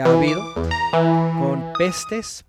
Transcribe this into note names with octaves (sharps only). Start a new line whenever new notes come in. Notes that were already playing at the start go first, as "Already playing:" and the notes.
E3
D6
E2
A#5
E3
D#6